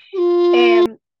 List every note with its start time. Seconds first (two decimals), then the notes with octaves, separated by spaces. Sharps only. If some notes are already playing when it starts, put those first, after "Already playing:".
0.12 G4
0.17 F4